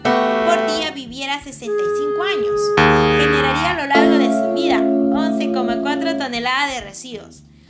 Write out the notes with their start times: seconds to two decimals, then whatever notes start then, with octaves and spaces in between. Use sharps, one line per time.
0.05 A3 B3 F#4 G4
1.66 G#4
2.77 D#2
3.94 A3 C#4 F4 C#5 E5 F5